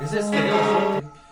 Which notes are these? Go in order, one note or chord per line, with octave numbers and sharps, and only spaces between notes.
G#3
C#3 C#4
G#2 G3 G#3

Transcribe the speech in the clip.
Eso es feo, es fuerte.